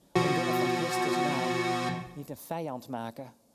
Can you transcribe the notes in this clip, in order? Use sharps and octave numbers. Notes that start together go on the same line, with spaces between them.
B2 F3 F#4